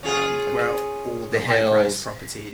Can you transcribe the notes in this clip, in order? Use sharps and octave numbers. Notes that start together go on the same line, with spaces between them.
C#4 F4 G#4